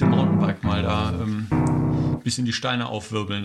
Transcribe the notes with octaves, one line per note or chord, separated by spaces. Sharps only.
G#2 E3 G3
F2
F#1 B1 B2 D#3